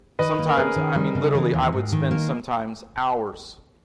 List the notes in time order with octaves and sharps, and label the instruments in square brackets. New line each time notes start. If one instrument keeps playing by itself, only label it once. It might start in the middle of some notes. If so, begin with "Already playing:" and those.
[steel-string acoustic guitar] D#3 [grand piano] B4 D#5
[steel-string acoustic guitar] A#3
[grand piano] A#4
[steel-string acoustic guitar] C#4 [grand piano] G#4 B4
[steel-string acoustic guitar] D#3
G3
C#3
E3
D#2
G#2
D#3
A#3